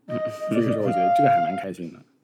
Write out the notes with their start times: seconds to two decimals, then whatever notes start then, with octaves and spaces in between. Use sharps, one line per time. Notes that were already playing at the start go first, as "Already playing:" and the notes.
0.08 D#5
0.40 D#5
0.54 D5
0.69 D#5
0.85 F5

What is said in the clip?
所以说我觉得这个还蛮开心的。